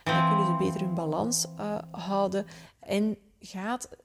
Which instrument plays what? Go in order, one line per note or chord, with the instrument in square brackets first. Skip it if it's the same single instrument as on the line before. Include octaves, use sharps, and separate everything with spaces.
[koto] E3 F3 C4